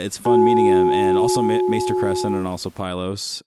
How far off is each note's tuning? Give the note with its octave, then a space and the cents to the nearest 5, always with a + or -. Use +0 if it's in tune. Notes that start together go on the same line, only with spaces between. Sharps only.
F#4 -20 G#5 +40